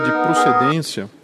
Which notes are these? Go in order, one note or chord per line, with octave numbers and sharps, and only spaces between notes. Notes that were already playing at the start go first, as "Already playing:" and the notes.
Already playing: D#4 A#4
B3
G#4